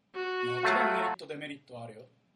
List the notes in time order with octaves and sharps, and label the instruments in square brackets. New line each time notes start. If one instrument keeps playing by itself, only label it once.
[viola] F#4
[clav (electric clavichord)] F#3 A3 F4